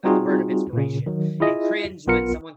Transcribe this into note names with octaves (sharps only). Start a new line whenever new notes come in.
G3 C4 D#4 F4 F#4 G#4
A#2 C#3
D#3 F#3
E4 F4 G#4 D#5 E5
B1 B3 F4 A#4 C#7